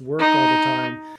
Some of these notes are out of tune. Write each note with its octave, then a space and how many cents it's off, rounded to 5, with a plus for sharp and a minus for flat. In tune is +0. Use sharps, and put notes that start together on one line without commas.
D#4 +5